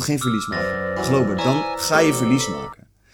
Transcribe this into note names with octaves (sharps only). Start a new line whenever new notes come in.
D6 E6 F6
F#2 B4 C5 D5 A6 A#6
E3 F#3
E4 C#5 G#5 A#5 E6
A1 A4 D6
B5